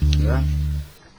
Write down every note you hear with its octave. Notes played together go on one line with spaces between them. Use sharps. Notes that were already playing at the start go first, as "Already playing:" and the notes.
D2